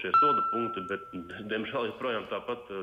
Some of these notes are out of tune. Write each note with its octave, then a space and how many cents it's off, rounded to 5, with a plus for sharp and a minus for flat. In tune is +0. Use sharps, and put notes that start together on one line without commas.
E6 +30